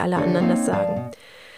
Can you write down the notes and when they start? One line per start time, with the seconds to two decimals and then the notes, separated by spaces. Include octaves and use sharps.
0.17 D3 E3 D4 G4 C#5
0.40 A#3 C4 D#4 C#5 F5
0.73 F3 D5 F5 A5
0.96 B2